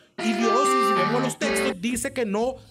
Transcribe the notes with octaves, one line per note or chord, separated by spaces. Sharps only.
E4 F4
G4
C4
D#2
G3 A3 C#4